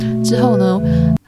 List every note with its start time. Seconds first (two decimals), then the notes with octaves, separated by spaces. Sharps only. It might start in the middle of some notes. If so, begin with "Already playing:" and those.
Already playing: B2 A3
0.32 B4
0.76 E2 C#3 E3 A3